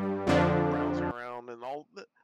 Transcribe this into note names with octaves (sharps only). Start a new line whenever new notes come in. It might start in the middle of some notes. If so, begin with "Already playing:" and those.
Already playing: G2 G3
F2 D3 F3 D4